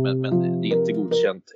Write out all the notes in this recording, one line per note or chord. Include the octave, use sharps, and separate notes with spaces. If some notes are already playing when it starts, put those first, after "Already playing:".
Already playing: C3
F3
A#4
A#4